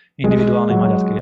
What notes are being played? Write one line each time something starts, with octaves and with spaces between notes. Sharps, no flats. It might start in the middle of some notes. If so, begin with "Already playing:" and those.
G#3
F#3